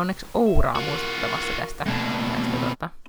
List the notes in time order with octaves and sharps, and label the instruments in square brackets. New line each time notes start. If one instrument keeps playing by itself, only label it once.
[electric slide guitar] E5
[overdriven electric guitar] F4 F#4 [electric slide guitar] A#4
[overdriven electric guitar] F2 B2 [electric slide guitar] A3 A#3 D4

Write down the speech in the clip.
onneksi Ouraa muistuttamassa tästä, tästä tota,